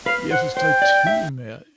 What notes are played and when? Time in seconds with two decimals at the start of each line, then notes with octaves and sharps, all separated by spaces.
0.06 B4 F5
0.31 C5 F#5
0.56 C5 G5
0.82 D5
1.07 E5